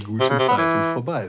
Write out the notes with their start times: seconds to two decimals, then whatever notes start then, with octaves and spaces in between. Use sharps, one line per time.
0.20 C3
0.30 C#3
0.39 C3
0.48 B3
0.58 E3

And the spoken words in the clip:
guten Zeiten vorbei